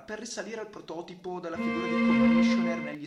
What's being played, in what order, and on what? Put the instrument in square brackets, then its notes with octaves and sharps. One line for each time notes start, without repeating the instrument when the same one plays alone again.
[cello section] A#3 C5